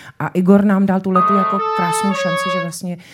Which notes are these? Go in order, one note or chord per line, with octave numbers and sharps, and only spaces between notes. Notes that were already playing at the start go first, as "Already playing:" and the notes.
C3 G#3 A3 D#6
A4
C#5